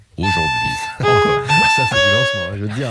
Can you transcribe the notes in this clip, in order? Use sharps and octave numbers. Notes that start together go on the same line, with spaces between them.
A5
G#4
A5
C#5